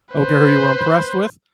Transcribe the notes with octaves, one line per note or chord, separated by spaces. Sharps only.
B4 C5